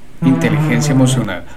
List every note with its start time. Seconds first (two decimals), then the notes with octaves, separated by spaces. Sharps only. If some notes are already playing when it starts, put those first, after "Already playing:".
0.22 E3
0.45 D#3
0.53 D3
0.60 D#3
0.69 D3
0.93 C3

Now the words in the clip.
inteligencia emocional.